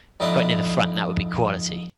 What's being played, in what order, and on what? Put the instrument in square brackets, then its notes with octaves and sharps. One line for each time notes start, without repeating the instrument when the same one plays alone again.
[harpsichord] F2 G#2 D4 E4 D#5 A#5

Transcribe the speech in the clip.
quite near the front, that would be quality.